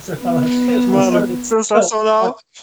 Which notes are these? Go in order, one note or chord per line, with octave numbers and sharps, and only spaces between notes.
B3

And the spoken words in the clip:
Você fala... Mano, sensacional!